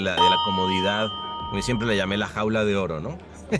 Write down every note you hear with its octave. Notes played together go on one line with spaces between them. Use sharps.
A#5 D#6 G7